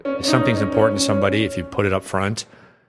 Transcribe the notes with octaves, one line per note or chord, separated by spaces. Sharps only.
C#4
D#4
C#4
C#4
C#4
C#4